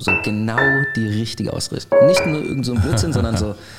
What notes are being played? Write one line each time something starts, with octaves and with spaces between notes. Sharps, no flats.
E7
A6
C#5
D7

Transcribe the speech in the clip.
So genau die richtige Ausrüstung. Nicht nur irgend so ein Blödsinn, sondern so,